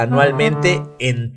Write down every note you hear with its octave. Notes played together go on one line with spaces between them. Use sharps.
B3
D#3
C3
A3
D3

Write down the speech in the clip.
anualmente en